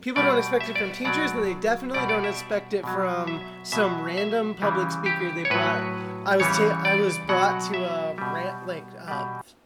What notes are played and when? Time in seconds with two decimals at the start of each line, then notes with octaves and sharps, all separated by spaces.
0.16 B2 G3 D5
0.61 E5
0.76 D5
1.05 B2 F#3 D5
1.94 B2 G3 D5
2.09 D5
2.24 E5
2.83 B2 F#3
3.27 E5
3.72 B2 F#3 E5
4.17 E5
4.62 C#3 E3 G3
5.06 G4
5.45 C#5
5.50 A2 F#3 B4
6.40 C#3 E3 G3 C#5
6.85 D5
7.29 B2 F#3 F#5
7.74 E5
8.18 B2 G3
9.08 B2 G3